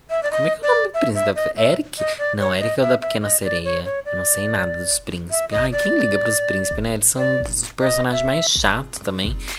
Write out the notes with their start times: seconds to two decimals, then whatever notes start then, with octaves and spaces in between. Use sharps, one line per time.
0.10 E5
0.23 D5
0.31 D#5
0.63 D5
0.94 E5
1.15 E5
1.36 D#5
1.56 E5
1.98 D#5
2.19 D5
2.40 C#5
2.60 D#5
2.81 E5
3.02 E5
3.22 D#5
3.43 D5
3.65 C#5
3.85 C#5
4.05 D5
5.31 E5
5.51 D#5
5.72 D5
7.18 D5
7.81 D#5
8.12 E5